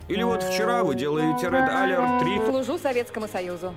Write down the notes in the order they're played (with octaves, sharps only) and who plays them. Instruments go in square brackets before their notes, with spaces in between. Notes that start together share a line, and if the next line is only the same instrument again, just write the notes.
[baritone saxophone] F#3
B3
C4
C4
B3
A3